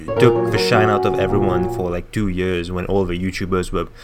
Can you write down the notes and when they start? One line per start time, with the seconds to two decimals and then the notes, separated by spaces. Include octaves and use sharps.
0.08 C#5
0.16 A#2 A#4
0.35 F#3 C#5
0.48 G#4
0.54 F#3 A#4
0.73 F#2 F#4
0.92 F#2
1.11 C#3
1.29 A#2
1.48 F#3